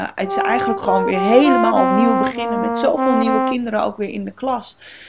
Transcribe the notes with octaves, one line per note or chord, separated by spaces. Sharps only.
G4
A#4
G4
F4
C4
A#3
C4
C4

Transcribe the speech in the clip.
het is eigenlijk gewoon weer helemaal opnieuw beginnen. Met zoveel nieuwe kinderen ook weer in de klas.